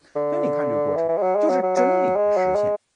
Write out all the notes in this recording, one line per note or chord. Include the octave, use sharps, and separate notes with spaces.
D3
E3
E3
G#3
F#3
G#3
F#3
F#3
F#3
G#3
F#3
G#3